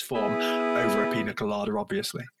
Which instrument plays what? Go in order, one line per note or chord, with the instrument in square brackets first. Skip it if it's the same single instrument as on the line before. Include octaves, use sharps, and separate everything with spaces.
[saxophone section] B3 E4 G#4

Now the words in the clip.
form over a pina colada, obviously.